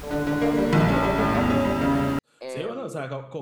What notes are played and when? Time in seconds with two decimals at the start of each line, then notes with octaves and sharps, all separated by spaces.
0.11 D3
0.27 D3
0.41 A#3
0.57 G3
0.73 A#1
0.88 C#4
1.03 G3
1.18 A2
1.35 E2
1.50 C#4
1.65 G3
1.81 C#3